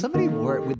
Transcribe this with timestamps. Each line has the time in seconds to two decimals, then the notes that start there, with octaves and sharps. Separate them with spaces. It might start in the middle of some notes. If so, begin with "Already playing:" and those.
0.14 D#3 A#3
0.32 A4
0.49 G4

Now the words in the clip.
Somebody wore it.